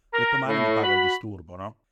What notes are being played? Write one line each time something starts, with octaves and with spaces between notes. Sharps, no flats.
A#4
A2
F#4 B5